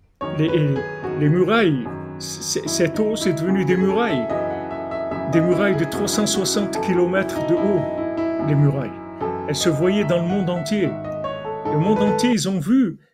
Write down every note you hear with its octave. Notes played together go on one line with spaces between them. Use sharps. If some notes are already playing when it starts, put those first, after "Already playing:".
F#2 D#3 C#5
B4
G#4
F#2 D#3 F#4
F#2 D#3
F#2 D#3 E4
D#4
E4
F#2 C#3 E3 F#4
G#4
G#4
A4
E5
F#2 C#3 E3 D#5
F#5
E5
E5
F#2 C#3 E3 E5
D#5
E4
G#4
F#2 C#3 E3 F#4
E4
F#4
E4
F#2 E3 A4
F#4
E4
D#4
F#2 E3 E4
D#4
E4
E4
F#2 E3
F#2 E3 A4
D#5
E5
G#2 D#3 E5
F#5
E5
G#2 D#3 E5
D#5
C#5
A4
G#2 D#3 A4
A4
B4
A4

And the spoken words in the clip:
Les, les murailles, cette eau, c'est devenu des murailles. Des murailles de 360 kilomètres de haut, les murailles. Elles se voyaient dans le monde entier. Le monde entier, ils ont vu,